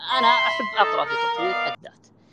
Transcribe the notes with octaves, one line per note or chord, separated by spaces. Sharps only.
E5 B5 C6
D#4 A4
A#4
B3 D5 D#5 F5